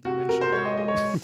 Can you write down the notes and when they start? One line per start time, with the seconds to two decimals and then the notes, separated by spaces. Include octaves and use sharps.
0.05 C3 F#4
0.29 C3 A#4
0.41 C5
0.52 G#3 C#5
0.65 D#5
0.77 G#3 D#5
0.88 C#5